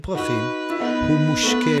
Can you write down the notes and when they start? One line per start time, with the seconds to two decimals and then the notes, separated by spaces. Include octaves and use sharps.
0.15 D#4 F#4 B4
0.70 E4
0.80 B3 D#4 B4
1.43 A3
1.47 B3